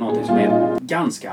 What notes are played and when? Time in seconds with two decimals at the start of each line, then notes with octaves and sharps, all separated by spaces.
0.08 A#2 G#4
0.28 G3 F4
0.39 D#4
0.48 A#2 F4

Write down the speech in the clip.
något som är ganska